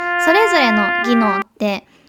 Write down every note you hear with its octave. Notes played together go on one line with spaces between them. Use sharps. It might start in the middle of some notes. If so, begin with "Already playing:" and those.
Already playing: F4
G4